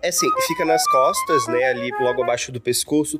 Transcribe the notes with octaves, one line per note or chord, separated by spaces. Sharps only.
D#6
C5
B5
F#5
D6
C6
C#6
E4
G5
C#5
G#4
F4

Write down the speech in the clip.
É assim, fica nas costas, né? Ali logo abaixo do pescoço.